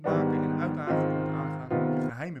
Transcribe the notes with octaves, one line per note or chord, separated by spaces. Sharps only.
G#2 D#3 G3 B3 D4
G#2 D#3 G#3 C4 F4
C3 D#3 B3 F4